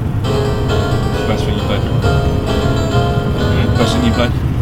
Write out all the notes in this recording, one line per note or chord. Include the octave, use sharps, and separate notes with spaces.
F#2 C#3 F#3 A3 C4 G4
G#4
G4
G#2 D#3 F#3 A3 C#4 F4
F4
G4
G4
F2 C#3 F#3 B4
A#2 G3 C4
F#2 C#3 F3 A#3 D#4 A#4
C#2 C3 E3 A3 C#4 G4
F4
E4
A#2 F3 G#3 F4
C2 B2 G#3 B3 D4
F#4
A2 F#3 A#3 C#4 E4 F4
G4
G4
F#4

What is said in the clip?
What's the best thing you played, Drew? Best thing you played?